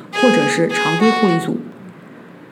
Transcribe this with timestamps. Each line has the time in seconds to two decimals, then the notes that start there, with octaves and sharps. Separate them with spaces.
0.14 G#4
0.71 G#4
1.00 F#4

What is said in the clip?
或者是常规护理组。